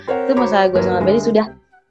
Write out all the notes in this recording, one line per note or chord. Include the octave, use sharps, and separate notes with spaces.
C4 A#4 C5 C#5 F#5 G5
F#4 C5 C#5 A#5 B5 D6
G1 D#2 F#3 A#4 B4
C2 D3 G#3 A#3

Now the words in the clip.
itu masalah gue sama Belly sudah.